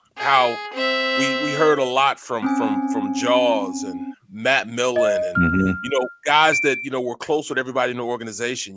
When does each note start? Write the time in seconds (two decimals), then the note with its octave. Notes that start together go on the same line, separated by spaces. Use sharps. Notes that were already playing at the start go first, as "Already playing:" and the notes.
0.17 G#4
0.73 C4 E5
2.42 C4 C#4 G#5
4.96 D#5
5.35 F6
6.52 D7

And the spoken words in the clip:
how we we heard a lot from from from Jaws and Matt Millen and Mhm. you know guys that you know were close with everybody in the organization.